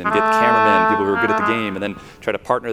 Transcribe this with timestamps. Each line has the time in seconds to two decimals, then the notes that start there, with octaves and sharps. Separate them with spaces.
0.05 G#3
0.10 A3
1.15 A#3
1.28 A3
1.40 G#3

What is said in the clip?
and get cameramen, people who were good at the game, and then try to partner